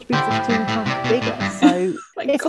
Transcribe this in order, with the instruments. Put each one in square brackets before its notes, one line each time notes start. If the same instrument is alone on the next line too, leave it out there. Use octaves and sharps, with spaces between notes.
[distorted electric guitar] D3 [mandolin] E4 G4 C5 G5
[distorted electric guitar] A2
G2
A2
[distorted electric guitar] C3 [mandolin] E4 G4 D5
[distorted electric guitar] B2
A2
G2